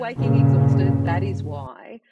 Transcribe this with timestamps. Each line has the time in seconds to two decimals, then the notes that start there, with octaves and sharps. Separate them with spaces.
0.17 G2 A#2 C#3